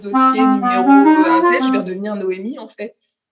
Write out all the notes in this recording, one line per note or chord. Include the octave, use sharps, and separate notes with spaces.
C4
C4
B3
C#4
D#4
D#4
E4
F4
C4